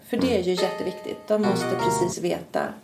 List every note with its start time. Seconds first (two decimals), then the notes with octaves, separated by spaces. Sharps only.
0.57 G#4 A4 D#5
1.44 A#1 B2 F#4
1.60 F4 G4 D#5 F#5
1.79 D2 A#4 F5